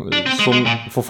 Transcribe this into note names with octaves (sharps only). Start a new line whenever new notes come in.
D4
C4
G#3
G#3
A#2